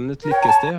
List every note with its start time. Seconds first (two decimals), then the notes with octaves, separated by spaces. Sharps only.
0.23 A#4
0.31 C#5 G5
0.42 A#5
0.48 A5